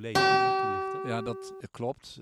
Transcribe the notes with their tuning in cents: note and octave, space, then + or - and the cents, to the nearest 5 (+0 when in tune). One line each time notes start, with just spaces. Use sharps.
G4 -35